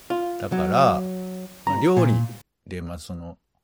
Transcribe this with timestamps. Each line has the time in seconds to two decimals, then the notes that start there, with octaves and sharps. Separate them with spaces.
0.10 F4
0.52 F#3
1.67 A#5
1.97 A#2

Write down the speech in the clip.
だから、まあ、うん料理で、まあその、